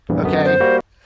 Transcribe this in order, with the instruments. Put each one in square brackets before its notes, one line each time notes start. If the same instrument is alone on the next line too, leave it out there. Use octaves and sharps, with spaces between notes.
[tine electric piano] A#1 E2 G2
F#2 D3 B3
[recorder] C5
[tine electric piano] G3 A#3 F#4